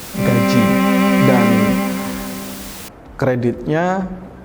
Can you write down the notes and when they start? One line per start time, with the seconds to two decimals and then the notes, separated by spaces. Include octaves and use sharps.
0.15 G3 C4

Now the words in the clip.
gaji dan kreditnya